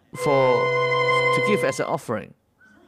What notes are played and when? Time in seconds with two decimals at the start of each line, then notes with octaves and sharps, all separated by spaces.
0.18 C3 B4 C6